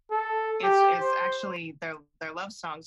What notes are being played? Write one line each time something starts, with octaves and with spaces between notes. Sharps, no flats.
A4
G4
C5